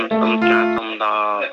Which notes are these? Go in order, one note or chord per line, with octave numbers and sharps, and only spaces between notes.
A3
F4